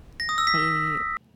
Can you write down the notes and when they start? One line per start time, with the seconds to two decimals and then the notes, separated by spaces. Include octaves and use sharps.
0.20 A#6
0.29 D#6
0.38 E6
0.47 B6